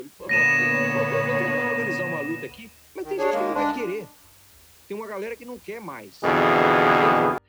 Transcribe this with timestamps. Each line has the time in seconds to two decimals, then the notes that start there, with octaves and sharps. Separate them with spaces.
0.29 A#2 D3 B3 C#5 A#6 D#7 E7
3.04 D#3
3.18 D4 G#4 C#5
3.33 D#3 G#3 A#3
3.55 D3 G#3 D4
6.24 F2 B2 D3 E3 G#4